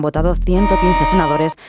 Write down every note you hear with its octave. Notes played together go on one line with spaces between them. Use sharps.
E1
D#4 D5